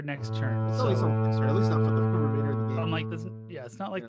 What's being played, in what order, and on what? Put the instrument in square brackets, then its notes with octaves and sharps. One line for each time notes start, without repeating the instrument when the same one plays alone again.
[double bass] A2